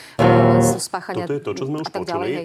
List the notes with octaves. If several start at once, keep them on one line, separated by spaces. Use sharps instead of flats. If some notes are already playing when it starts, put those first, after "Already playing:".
D#2 A#2 D#3 F#3 C4